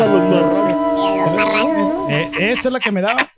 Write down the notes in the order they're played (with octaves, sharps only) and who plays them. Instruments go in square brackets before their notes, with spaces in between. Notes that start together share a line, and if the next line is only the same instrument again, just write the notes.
[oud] D#3 [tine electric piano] D4 [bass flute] E5 [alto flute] B5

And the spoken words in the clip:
Para los marranos. Comida de los marranos, ¿no? Eh, esa es la que me daban.